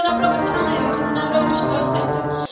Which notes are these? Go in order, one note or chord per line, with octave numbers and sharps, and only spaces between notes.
A#3 D#5
C5
D#3
A#4
D#3 G4
A3 F4
D#4
A3
C4
A3 D4
D#3
D#3
A#3
F4
D#3 D#4
C3
C3
D3
D3
D3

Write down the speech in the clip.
una profesora me dijo en una reunión de docentes,